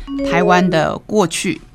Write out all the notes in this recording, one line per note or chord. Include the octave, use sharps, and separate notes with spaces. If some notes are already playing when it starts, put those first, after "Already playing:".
C#4
C#5
G#4
D#5
F#4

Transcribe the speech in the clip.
台湾的过去。